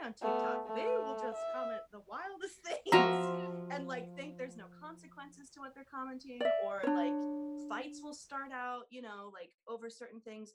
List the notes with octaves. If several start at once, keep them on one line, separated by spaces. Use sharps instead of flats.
A3 B3
A3
E5
F3 F#4 E5 A#5
D5 E5
D4 C#5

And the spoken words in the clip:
on TikTok, they will just comment the wildest things and like think there's no consequences to what they're commenting, or like fights will start out, you know, like over certain things.